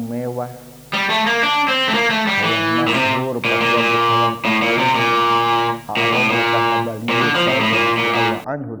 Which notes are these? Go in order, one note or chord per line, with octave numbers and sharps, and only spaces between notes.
G3
A3
A#3
D4
C4
A3
A#3
A3
G3
E3
A#2
C3
A#2
A#2
A#2
A2
A#2
C3
A#2
A#2
A2
A#2
A#2
D3
F3
C3
A2
A#2
A#2
A#2